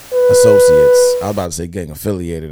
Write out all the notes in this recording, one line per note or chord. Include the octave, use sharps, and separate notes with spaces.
B4